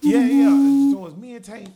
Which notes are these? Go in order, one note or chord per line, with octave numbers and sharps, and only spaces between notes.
D4
C#4
B3
C#4